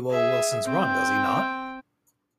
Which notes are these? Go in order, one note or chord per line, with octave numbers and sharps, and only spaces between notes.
G#4 E5
C4 G5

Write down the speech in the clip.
Willow Wilson's run, does he not?